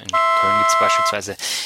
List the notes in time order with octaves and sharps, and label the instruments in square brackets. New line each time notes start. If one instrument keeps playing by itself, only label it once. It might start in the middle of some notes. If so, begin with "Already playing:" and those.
[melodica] E5 C6